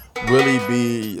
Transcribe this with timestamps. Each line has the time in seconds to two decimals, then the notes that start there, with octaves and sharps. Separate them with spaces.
0.16 B3
0.27 F#4
0.39 B3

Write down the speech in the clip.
really be